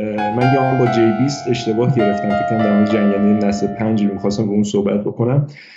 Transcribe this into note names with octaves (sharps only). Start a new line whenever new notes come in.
F#5 G#5
F5 G5
E5 F#5
D#5 F5
D#5 F5
D5 E5
D5 E5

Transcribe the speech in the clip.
من یا با جی 20 اشتباه گرفتم فکر کنم در مورد جنگنده نسل 5 رو می‌خواستم به اون صحبت بکنم